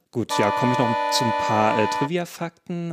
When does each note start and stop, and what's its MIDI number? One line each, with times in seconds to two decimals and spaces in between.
0.30 2.05 62
0.30 2.05 71
0.30 2.05 74
0.30 2.05 75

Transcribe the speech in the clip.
Gut, ja, komme ich noch zu ein paar äh, Trivia-Fakten.